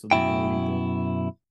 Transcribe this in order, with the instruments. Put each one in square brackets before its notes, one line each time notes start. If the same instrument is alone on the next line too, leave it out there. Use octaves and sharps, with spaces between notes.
[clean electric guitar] F#2 B2 E4 G5